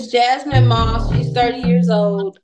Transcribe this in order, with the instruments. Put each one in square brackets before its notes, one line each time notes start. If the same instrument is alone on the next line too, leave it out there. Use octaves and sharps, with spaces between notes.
[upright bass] A#2 F4
D1 G#3
C3 D#3
C4
F3